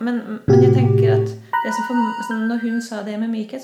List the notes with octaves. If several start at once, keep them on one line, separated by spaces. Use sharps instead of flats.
A2 C3 F#4 G4
A#5 B5 F#6
G6